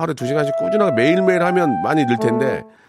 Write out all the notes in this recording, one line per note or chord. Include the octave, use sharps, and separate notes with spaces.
E5
G5
A3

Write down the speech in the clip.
하루 2시간씩 꾸준하게 매일매일 하면 많이 늘 텐데